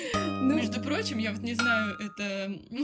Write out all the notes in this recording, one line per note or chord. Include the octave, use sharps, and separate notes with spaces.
G2 D#5
D#6 F6